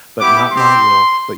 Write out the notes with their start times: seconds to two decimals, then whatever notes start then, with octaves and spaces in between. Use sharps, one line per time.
0.20 B3 E4 G4 D6
0.51 C4 G4 C6